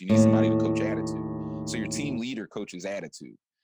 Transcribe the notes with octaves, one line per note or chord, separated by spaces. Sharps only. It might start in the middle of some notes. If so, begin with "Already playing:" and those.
D#2 A2